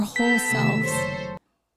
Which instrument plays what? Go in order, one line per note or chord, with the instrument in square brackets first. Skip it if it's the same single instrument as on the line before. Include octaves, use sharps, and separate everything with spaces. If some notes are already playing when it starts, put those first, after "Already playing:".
[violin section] B3 A4 G6 [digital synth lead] B6
[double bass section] C3 D#3 A3 [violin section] E6
[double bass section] F#1 [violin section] A4 C5 C#5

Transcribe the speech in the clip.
whole selves,